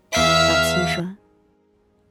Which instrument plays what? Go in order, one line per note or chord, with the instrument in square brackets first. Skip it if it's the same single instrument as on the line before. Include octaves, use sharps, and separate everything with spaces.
[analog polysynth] E2 F5 B6 [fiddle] E5